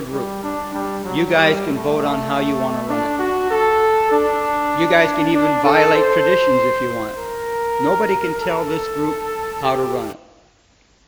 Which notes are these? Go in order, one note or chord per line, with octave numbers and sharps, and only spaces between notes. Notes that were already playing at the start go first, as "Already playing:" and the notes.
G3
D4
G3
F#3
G3
A3
D4
F#4
A4
D4
D4
A4
C5
A#4
A4
G4